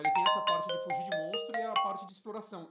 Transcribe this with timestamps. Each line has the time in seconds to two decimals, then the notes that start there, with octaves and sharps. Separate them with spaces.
0.05 G5
0.16 A#5
0.26 D#5 C6
0.47 D#5 C6
0.69 C5
0.90 G5
1.12 D#5
1.34 A#4
1.54 F5
1.76 G5 C#6